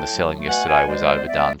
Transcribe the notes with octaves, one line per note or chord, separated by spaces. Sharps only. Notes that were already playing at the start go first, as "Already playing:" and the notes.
Already playing: A2 G5 A5
F#3
A3
B2 F#5 G#5
B2 F#5 G#5
G#3 C5 D5
B3 C5 D5
G#3 D5 E5